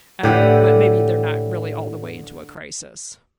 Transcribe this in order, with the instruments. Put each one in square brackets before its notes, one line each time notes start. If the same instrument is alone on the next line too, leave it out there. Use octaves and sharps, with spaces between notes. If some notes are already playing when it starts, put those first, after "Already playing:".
[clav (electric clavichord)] A2 G4 [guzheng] D3 B4 F#5